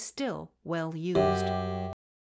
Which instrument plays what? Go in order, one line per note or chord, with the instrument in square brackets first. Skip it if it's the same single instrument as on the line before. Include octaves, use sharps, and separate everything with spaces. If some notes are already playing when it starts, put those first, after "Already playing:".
[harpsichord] F#2 [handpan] G4